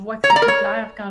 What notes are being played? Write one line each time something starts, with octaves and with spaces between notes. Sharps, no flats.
C#5
A#5
D5
A#4
C#5